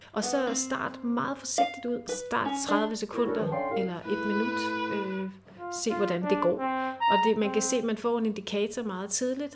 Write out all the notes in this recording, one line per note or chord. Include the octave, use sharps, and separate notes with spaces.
B3
C4
F5
B4
C#4
D4
A#2 E4 F#4
C#4 D4 E4 F#4 A4 A#4
G2 D#3 F3
D3 C#4 D5 F5 G5 C6
C2 A2 F5
A2 B4
F4
F4
D4
C4
A#5
C4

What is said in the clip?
Og så start meget forsigtigt ud. Start 30 sekunder eller et minut. Øh, se, hvordan det går. Og det, man kan se, at man får en indikator meget tidligt.